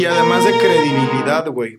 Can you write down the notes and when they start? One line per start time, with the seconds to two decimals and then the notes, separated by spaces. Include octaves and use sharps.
0.13 B2 A#3 A#4
0.88 D#3 G#3 B3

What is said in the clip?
Y además de credibilidad, güey.